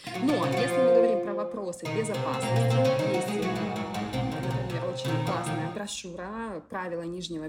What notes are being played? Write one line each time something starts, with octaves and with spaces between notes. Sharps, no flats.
F4
F#3 F#4
F3 F4
C#3 C#4
F#4
F3 F4
D#3 D#4
C3 C4
C4
A#2 A#3
A#2 A#3
C3 C4
C#3 C#4
D#3 D#4
F#3 F#4
G#3 G#4
F#3 F#4
G#2 G#3
F#2 F#3
G#2 G#3
C3 C4
D#2 D#3
C3
C#3
C3
C#3
D#2 D#3
F2 F3
D#2 D#3